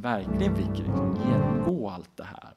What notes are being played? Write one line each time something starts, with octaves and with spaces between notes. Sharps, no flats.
C2 G2 E3 G3 A3
G#1 F2 G#2 C#3 F#3 C#4
A#1 G2 D3 G3 A3 C4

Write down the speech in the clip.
verkligen fick liksom genomgå allt det här.